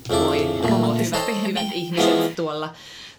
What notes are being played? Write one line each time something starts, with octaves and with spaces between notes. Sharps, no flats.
F2 C#3 E4 A4 D6
A#2 A3
A4 C5 C#5 D#5 A5
G5
E3 F3 G#3 B3 E4 F4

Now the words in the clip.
voi nuo hyvät, Romanttisesti, hyvät niin. ihmiset tuolla